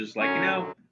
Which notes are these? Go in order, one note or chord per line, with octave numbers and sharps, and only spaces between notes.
F#2 D3 F#3 C#4